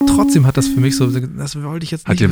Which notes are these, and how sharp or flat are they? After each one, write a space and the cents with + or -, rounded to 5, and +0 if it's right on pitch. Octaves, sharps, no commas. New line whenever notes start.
C#4 +15
C#4 -25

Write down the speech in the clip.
trotzdem hat das für mich so, das wollte ich jetzt nicht wissen.